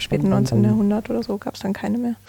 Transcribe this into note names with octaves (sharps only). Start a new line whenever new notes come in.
D3
C3
A#2